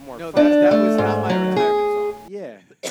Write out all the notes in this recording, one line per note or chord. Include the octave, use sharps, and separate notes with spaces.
D4
A3
G#2
F#3
G#4